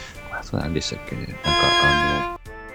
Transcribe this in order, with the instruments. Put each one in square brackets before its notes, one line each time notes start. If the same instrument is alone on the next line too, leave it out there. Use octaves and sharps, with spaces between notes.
[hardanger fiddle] F4 [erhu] G#6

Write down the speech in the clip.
あそう何でしたっけね、なんかあの、